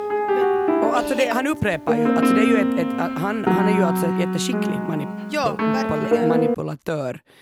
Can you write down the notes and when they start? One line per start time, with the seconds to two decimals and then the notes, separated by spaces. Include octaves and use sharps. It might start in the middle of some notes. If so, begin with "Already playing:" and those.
Already playing: G#4
0.10 G#4
0.28 G4
0.41 F#4
0.68 E4
0.82 D4
1.88 A#3
2.05 C4
2.22 C4
3.47 F#3
4.53 G#3
5.59 A3
6.11 A#3
6.30 B3